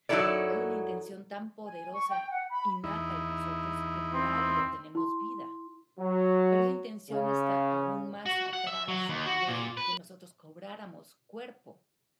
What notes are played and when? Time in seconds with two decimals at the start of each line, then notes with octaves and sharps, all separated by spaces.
0.09 F#2 F#3 D#4 E4 A4 D5
1.65 G#5
1.93 C#6
2.10 G5
2.30 F#5
2.51 B5
2.84 E2 D#4 E4
4.14 C4
4.95 E4 C6
5.99 F#3
7.10 C#3
8.26 F#4
8.53 F#5
8.67 E5
8.88 F#3
9.09 D#2
9.26 F#4
9.47 A#2
9.77 B4